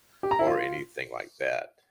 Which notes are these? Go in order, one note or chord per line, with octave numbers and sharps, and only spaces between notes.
G4
A#5
E4
F4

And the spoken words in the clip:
or anything like that.